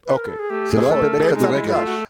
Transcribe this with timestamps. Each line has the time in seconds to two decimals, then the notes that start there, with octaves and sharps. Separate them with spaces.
0.06 B4
0.17 A#4
0.28 A4
0.39 G#4
0.50 A3 G4
0.71 G#4
0.91 A3 A4
1.02 A#4
1.12 A4
1.23 G#4
1.33 G#3 D#4
1.54 E4
1.68 E4
1.74 A3 F4
1.86 F#4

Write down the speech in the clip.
אוקיי. זה לא נכון, היה באמת באמצע כדורגל. המגרש.